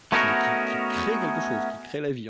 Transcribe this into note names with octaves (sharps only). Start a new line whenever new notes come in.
A3 B3 C#4 D#4 F#4 A#4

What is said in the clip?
mais qui, créent quelque chose, qui créent la vie.